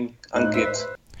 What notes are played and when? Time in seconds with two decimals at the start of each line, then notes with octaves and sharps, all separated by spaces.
0.34 A2 D#4 F#6
0.54 B4 C5 E5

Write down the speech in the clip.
angeht